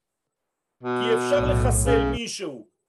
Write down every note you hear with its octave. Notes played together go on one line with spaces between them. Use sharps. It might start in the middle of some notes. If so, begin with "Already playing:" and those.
B2
B1 A2
C#3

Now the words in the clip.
כי אפשר לחסל מישהו,